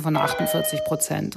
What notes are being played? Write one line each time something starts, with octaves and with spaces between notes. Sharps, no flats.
E5
B4
G5
D#5